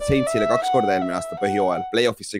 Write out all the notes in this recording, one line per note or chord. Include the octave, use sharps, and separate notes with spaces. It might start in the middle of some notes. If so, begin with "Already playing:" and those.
Already playing: D5
E5
F#5
E5
F#5